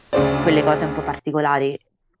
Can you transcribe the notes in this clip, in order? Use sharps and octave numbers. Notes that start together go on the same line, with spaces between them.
D2 C#3 C5 D5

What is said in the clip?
quelle cose un po' particolari